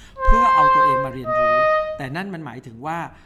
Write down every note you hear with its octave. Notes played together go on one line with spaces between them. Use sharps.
C5
D#5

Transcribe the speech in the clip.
เพื่อเอาตัวเองมาเรียนรู้แต่นั่นมันหมายถึงว่า